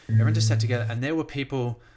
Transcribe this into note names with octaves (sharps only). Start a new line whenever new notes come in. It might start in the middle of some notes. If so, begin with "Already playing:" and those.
A2